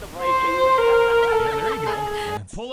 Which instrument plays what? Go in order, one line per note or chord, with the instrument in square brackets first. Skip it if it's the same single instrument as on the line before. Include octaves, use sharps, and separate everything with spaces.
[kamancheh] C5
A#4
A4
G#4